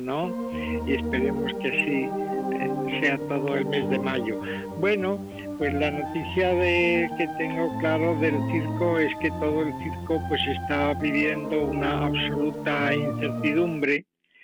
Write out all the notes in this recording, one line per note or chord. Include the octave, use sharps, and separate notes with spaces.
A#3 C5
D#2
A#4
A#3
G3 A#4
G3
D#3
G3 G4
C4
G4
D3
D3 A#4
D3
A4
A#4
G3 A4
A#4
A4
G2 A#4
C5
A#4
D4
G2
D4
G2
D4
F2 F5
G5
D#3
A5
F2
A#5
F2 A5
A#3
G5
D#3
C4 A5
A2
C4
A2 A#5
D#4
A5
D#4
F2
C3
F2
F2 G5
F2
F2
A3 D#5
C5
D#4
A#4
D2
G4
D3 A4
A3
A#4
D3
A#2 D5
A#2
D#5
A3